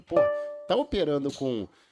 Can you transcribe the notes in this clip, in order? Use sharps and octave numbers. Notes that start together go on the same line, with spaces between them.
D5